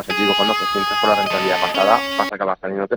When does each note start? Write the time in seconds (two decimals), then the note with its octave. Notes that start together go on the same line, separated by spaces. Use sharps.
0.11 G#4
1.26 A4 D#5
1.75 C#4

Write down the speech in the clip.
Es el típico fondo que si entras por la rentabilidad pasada, vas a acabar saliéndote